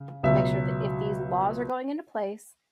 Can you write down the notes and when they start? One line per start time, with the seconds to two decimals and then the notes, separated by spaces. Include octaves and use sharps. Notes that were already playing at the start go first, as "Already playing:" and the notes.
Already playing: C#3
0.23 C#2 B2 F#3 E5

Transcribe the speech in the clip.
to make sure that if these laws are going into place,